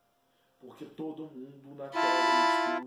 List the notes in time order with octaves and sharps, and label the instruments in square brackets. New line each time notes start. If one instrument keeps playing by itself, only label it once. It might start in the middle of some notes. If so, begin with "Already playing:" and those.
[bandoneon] E4 F4 [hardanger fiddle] A5 B5